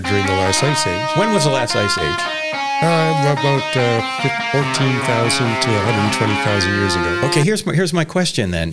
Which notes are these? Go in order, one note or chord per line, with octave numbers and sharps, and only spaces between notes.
C4
C#4
D#4
F4
D#4
F4
F4
F4
D#4
C#4
D#4
D#4
C4
C4
A#3
A#3
C3
D#3
C#3
C3
C#3
C3
C3
C#3
C#3
C3
C#3
F3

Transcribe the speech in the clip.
during the last ice age. When was the last ice age? Uh, about uh, 14,000 to 120,000 years ago. Okay, here's my, here's my question then.